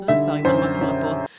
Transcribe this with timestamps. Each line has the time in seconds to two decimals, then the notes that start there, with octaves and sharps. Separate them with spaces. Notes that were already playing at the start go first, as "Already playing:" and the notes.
Already playing: G3
0.08 D3 E5
0.45 F#2 C5
0.81 F#2